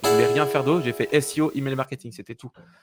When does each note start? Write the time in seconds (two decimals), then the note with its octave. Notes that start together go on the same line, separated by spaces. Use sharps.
0.04 E4 G#4 D5 E5 F#5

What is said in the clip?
Je voulais rien faire d'autre. J'ai fait SEO, email marketing, c'était tout.